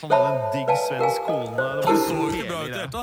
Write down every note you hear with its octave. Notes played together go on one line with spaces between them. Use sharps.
A4 C5 C#5 E5 A5 B5
B4 D5 F5 G#5 A5
G4 A#4 F5 G#5
A4 D#5
C5
D4 E4 G4 A4 A#4 A5